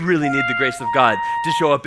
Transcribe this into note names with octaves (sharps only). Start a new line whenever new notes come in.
F5
A#5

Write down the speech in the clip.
really need the grace of God to show up